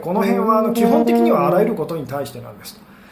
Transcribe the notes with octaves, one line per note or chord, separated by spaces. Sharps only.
G3
A#3
A#3
A#3
F3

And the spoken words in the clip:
この辺はあの基本的にはあらゆることに対してなんですと、